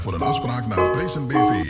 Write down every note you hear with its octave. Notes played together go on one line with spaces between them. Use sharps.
C#4 G#4 F#5 C#6
F#4 A#4 D#5 G#5 C#6
D#4 G#4 F#5 C#6